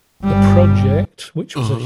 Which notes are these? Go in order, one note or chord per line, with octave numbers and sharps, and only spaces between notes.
G1 G3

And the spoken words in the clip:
the project, which was a Uh-huh.